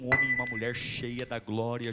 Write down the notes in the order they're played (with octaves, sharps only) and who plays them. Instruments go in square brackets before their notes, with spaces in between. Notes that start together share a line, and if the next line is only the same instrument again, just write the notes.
[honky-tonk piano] B6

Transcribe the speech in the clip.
um homem e uma mulher cheia da glória